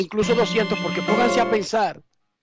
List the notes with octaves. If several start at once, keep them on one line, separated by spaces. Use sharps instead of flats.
F3 F#3 D4 C6
A2 G3 F4 C5 C#5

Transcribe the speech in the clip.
Incluso 200, porque pónganse a pensar